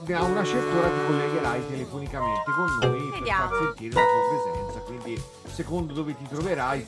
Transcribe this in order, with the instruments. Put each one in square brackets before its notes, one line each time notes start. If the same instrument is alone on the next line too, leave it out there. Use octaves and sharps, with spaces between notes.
[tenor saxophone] D3 [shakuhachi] F#4
[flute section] D#5 A#5 C6
C6 F6
[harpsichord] B2 G#4 C5 [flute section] D6
[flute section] A#4 D6 F6
[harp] B4 A#5 B6